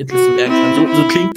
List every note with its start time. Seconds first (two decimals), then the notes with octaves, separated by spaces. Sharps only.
0.12 F#4
0.47 C4 E4
0.89 E4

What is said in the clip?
entlassen werden kann. So, so klingt